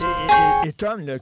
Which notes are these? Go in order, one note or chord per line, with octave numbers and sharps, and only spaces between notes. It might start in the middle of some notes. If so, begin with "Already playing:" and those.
Already playing: C5 F5
G#4 C#5 G5 C#6